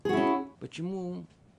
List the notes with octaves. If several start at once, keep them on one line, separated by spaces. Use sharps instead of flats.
C#4 E4 F#4 G#4